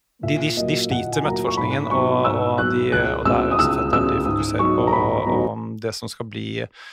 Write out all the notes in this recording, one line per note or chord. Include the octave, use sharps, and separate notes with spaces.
A#2 E5
F#3 A#3 D#5
A#2 F#5
G#5
F#3 A#3 A#5
C#6
G#2 B5
F#3 B3 C#6
G#2 E6
F#3 B3 F#6
C#2 F#6
B2 G#3 C#4 E6
D#6
C#2 E6
B2 G#3 C#4 E6
G#2 D#6
F#3 B3 D#4 C#6
A#5
G#2 B5
F#3 B3 D#4 A#5